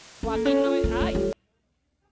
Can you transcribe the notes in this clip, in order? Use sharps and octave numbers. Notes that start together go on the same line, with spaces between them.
C#4 A4
A#3
C#4 A4
F4
A#3 C#5
A3
A4
G3